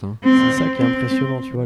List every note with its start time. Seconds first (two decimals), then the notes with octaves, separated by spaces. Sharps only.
0.25 C4
0.77 C4